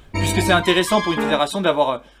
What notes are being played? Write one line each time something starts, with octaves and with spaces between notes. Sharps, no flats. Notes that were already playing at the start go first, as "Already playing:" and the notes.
G#1 G2 E4 A#5 C#7 D7
B5 C6
C6 D6 G#6
A3 D4 G#4 A#4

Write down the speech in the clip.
puisque c'est intéressant pour une fédération d'avoir